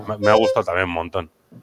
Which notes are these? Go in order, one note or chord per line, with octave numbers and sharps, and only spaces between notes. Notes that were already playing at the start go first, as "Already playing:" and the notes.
C5
C5